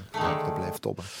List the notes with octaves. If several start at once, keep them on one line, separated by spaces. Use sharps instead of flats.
D3 D#3 G#3 A3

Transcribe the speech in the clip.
ja. Dat blijft top.